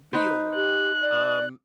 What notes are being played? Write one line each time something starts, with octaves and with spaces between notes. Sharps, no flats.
D#4 B4 C5
G4 F#6
D5